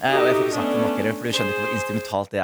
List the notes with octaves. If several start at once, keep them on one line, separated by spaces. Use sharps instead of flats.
D#4 F#4 G4 A4 D#5 E5
A3 B3 C#4 D4
G#4 C5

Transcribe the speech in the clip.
Og jeg får ikke sagt det nok heller, for du skjønner ikke hvor instrumentalt det